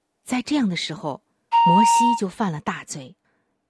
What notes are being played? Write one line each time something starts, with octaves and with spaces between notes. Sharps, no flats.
A#5